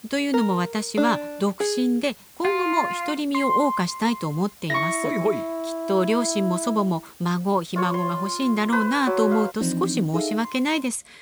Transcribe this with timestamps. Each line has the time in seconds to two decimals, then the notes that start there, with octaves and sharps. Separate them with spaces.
0.34 A#4
0.98 D4
1.60 G#4
2.45 F4
3.35 C6
4.70 E4 C#6 A#6
7.76 F4 C#5
7.94 C6
8.72 B4 C5
9.07 F#3
9.31 F5
9.61 E3 F3 C4 D4 D#4
10.13 D#4 G#4 A4 E5 F5
10.45 C6